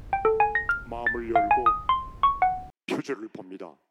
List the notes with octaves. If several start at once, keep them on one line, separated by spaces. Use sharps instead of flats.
G5
A4
G#5
A#6
F6
A6
F5
G#5
D#6
C6
C#6
F#5